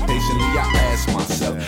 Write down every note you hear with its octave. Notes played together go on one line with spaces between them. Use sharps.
A#2 B5
B1
C6
B1
C6
B5
B1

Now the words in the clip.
patiently. I ask myself